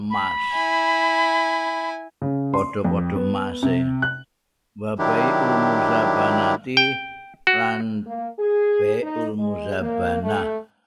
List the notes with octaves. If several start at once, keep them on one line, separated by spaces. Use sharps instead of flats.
B5
E4 G#5
C#3
C6
F2
B3
C3
F#6
D#3 F#3 D4 E4 G4
G5
F#4
A#3
G#4
D#4
G#3
A#3
A3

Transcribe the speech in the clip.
emas. Padha-padha emase wa bai'ul muzabanati lan bai'ul muzabana